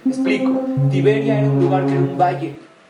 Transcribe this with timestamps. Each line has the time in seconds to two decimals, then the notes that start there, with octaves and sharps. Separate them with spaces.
0.05 C4
0.77 C#3